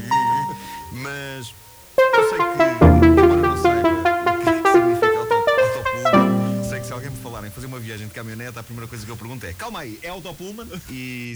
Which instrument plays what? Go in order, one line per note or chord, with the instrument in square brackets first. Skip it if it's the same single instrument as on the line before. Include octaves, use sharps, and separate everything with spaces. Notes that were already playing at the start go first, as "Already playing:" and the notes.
Already playing: [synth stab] G3
A#5
C5
A#4
A4
F4
E4
E2 C3 E3 A#3 D4 F4
E4
G4
F4
G4
F4
E4
F4
F4
E4
G4
F4
A4
A#4
D5
C5
C5
E5
A#2 G3 C4 D5